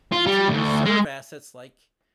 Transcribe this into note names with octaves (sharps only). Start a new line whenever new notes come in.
F4
G3
D2
G#3